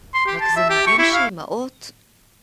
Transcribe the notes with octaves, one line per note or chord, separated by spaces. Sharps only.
C6
G4
A5
E5
G4
C#6
E4
F5